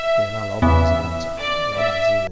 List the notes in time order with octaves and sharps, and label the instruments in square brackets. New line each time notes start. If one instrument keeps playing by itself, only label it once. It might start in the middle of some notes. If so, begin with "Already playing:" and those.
Already playing: [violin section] E5
[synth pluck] E2 C#3 E3 B3 [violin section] E5
[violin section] D5
E5